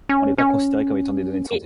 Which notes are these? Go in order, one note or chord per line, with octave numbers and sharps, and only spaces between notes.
C#4
C#4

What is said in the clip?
on n'est pas considéré comme étant des données de santé.